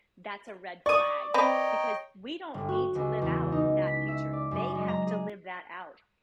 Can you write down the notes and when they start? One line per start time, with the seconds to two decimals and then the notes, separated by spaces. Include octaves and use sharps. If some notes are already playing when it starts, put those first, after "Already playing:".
0.86 D5 C#6 D#6
1.34 C4 B4 C#5 D#5 G5 A#5
2.54 G1
2.69 F#4
2.95 C#2
3.22 E2
3.52 D#4
3.87 B6
4.08 E5
4.33 D5
4.51 F#2
4.75 G#3
4.88 A#5
5.07 G#4